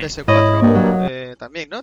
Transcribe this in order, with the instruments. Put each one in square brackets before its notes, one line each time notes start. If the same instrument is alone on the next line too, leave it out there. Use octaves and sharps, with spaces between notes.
[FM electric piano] G#2 C#5 [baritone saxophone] E4 [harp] D#5
[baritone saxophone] G2 [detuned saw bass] A#3
[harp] F#3